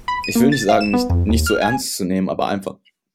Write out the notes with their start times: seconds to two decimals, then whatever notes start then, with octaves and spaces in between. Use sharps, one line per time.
0.08 B5
0.24 D#7
0.35 A#3
0.52 A6
0.69 F5
0.81 E7
0.93 B3
1.10 F2
1.29 D#2
1.46 F6
1.61 G#5